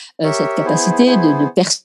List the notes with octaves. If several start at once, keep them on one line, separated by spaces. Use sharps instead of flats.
G4 A#4 C#5 E5
B3 E4 G#4 C5
B3 E4 G#4 C5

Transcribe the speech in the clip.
euh, cette capacité de, de